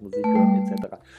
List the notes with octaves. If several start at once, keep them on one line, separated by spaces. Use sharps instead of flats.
B4
A3
G3